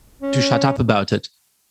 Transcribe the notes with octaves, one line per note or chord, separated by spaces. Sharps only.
C#4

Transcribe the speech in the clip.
to shut up about it